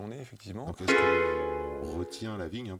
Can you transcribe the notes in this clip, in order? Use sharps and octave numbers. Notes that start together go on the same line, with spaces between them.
C#4 F4 G#4 A4 B4